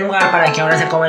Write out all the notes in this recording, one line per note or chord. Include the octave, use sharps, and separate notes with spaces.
C5 A5 C#6
A4
F#4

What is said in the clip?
lugar para que ahora se coma